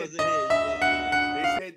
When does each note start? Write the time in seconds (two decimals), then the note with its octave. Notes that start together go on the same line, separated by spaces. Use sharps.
0.19 D#5
0.50 E5
0.82 F#5
1.12 F#5
1.44 F5